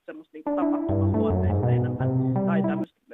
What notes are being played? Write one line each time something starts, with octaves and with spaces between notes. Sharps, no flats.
D4
E4
G2
A3
F#2
G#2
B2
C3
G3
E4